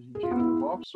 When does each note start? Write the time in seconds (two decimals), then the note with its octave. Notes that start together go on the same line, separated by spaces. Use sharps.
0.15 G#4
0.23 F4
0.31 B3
0.39 E4